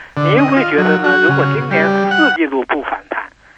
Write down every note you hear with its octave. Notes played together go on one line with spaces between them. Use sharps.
D3
D#5
F4
F#3
F#4
C#3
G3
F#5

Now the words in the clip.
您会觉得呢？如果今年四季度不反弹，